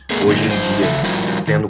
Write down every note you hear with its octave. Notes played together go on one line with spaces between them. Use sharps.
A3 B3 G#4 A#4
A#2 D#3 F#3 G#3
G#2 F3 D#4 A4 C5
C#3 A4 E5
F3 G3 E4 F#4 A#4
D#3